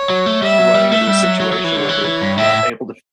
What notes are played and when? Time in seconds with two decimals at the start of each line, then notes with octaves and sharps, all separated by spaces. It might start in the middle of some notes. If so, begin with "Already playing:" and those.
Already playing: C#5
0.10 F#3
0.26 A3
0.42 G3 E5
0.58 F#3
0.75 G3
0.91 A3 E5
1.07 G3
1.24 F#3
1.39 F#3 C#5
1.52 F#3
1.64 E3
1.77 D3
1.89 E3
2.05 E3
2.21 G2
2.37 A2 E5